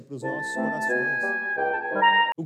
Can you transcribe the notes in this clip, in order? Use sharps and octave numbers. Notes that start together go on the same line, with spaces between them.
C2 A5
C3 E3 A3 C4
B2 G#5
G3 A#3
C#2 G5
A5
G#5
C3 D#3 G3
A#5